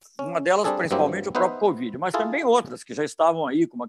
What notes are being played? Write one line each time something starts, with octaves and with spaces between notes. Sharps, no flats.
C#4
G3 C4 D4 G#4 A4
G2 F#3 A#3 C4 E4 G4
B3 D#4 B4 C5 E5
E4 F4 G#4 A4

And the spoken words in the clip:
uma delas principalmente o próprio Covid, mas também outras que já estavam aí, como a